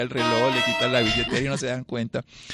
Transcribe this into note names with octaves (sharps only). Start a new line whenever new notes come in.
D#4
E5
F5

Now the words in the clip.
el reloj, le quita la billetera y no se dan cuenta.